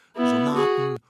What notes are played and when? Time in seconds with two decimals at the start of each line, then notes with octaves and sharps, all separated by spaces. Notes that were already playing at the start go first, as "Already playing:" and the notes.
0.16 B3 E4
0.54 F#4 G#4